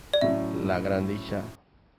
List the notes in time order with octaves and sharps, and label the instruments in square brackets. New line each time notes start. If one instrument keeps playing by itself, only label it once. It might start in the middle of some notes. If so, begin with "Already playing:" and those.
[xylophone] D5
[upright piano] A2 F#3 C#4 [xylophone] E5